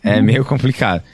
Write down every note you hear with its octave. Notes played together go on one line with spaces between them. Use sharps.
A3
B2
B3
C4
C#3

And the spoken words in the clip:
É meio complicado.